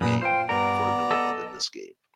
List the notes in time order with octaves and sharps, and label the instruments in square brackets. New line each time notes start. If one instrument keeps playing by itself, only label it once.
[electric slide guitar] F#2 A#2 [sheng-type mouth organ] B4 B5 D#6
[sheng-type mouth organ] F4 [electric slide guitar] C5 G5
[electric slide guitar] G2 A#4 [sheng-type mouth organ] B3 D5 A#5
[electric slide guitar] A4 D#5